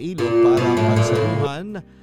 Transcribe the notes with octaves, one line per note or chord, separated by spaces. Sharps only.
A#2
B2
A2
A#2
A2